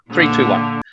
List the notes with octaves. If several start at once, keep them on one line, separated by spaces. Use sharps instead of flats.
A#2 D3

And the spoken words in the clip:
three, two, one.